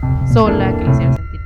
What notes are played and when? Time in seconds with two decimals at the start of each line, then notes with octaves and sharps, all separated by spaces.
0.02 F2 C3
0.21 C3
0.31 A#2
0.44 E3 A#3 D4 A4
0.59 A#2
0.87 A2 C3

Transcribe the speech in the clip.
sola, que le hiciera sentir